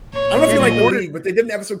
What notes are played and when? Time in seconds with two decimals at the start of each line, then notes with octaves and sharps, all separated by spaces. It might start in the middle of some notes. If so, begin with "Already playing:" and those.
0.13 A#2 C#5
0.37 A#2
0.59 A#2 D#5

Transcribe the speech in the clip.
I don't know if And you like you the league, but they did an episode